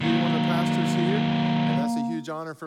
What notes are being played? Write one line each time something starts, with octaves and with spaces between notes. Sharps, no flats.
D#3 F#3 A#3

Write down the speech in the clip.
be one of the pastors here, and that's a huge honor for